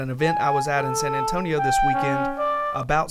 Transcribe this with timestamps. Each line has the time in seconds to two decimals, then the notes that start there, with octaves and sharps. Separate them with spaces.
0.21 G#5
0.77 A4
1.58 G5
1.94 C#4
2.39 D5